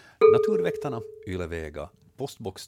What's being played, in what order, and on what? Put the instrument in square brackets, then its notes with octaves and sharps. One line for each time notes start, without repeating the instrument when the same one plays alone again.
[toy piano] G#4 A4